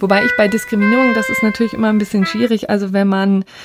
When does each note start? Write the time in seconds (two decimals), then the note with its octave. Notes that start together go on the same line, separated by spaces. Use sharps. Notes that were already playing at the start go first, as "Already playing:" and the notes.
0.10 B4
0.81 C5
2.22 E4